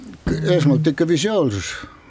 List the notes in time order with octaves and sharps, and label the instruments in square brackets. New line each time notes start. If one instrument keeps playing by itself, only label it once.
[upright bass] D#3